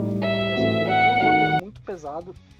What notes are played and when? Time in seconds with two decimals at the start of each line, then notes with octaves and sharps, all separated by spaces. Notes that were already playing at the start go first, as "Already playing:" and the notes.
Already playing: A2 G3 D#4
0.22 E5
0.56 A2 E3 A3 C4 F#4
0.88 F#5
1.20 D#3 A3 D#4 F#4 F#5